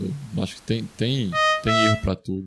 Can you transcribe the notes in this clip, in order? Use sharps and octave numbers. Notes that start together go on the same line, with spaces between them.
D#5
E5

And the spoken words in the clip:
Eu acho que tem, tem, tem erro para tudo.